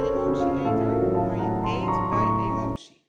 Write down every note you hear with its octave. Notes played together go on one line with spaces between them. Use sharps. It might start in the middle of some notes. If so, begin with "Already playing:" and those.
Already playing: F2 C#3 A4 A#4 C5 C#5
F#4
C#3
F4
A2 F4 A4
F#4 A#4
F#3
F5 A5
A5
A2 F#5 A#5
A5 C6
F#3
C6
A#5 C#6
A2 A#5 C#6
C#4